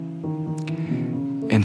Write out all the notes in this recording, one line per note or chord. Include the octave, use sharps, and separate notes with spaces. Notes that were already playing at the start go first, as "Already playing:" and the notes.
Already playing: C#3 E3
D#3
D#3
E3
C#3
B2
C#3
A3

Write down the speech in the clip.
En